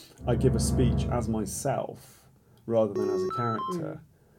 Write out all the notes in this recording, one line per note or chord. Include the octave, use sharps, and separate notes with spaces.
C#2 F#2 C3 E3 A#3
F#4
E6
C6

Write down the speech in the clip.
I give a speech as myself rather than as a character,